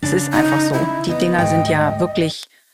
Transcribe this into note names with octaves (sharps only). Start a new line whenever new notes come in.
C#3 D4
D#4
E4
B3 D#5
D2 G#2 G5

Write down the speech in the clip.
Es ist einfach so. Die Dinger sind ja wirklich